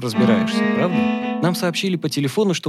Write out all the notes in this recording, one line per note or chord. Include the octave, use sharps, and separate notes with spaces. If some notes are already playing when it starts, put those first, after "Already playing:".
G3 A3
G#3 A#3
A3 B3